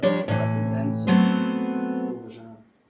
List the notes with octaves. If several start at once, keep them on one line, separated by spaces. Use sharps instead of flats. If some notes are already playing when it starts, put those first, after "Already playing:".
F3 G3 D4 C#5
A2 E3
F#3 A3 B3 C4 C5